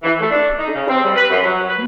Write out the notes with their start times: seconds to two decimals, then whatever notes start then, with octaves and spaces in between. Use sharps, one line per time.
0.03 E3
0.19 A3
0.31 D4
0.59 D#4
0.75 C#3
0.89 C4
1.03 G3
1.16 B4
1.30 F#2
1.43 F#3
1.69 B4